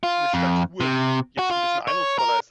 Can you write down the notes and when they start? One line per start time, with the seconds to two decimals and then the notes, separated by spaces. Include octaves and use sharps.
0.03 F4
0.34 F2
0.80 C3
1.39 F#4
1.51 F4
1.88 C#5
2.19 A#4